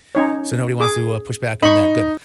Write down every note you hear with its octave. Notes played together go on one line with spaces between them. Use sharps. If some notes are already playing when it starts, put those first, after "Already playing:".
C#4 D#4 C#5
G#4 D6
D#4 B5 C#6